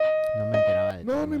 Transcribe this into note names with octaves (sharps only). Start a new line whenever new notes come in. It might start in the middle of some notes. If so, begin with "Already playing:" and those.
Already playing: D#5
D#5